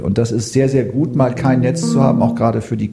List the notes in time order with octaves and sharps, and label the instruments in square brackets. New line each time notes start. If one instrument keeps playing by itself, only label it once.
[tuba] B2
E3
[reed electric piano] A#3